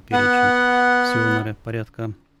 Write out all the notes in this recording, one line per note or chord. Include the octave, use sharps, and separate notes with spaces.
B3 F#5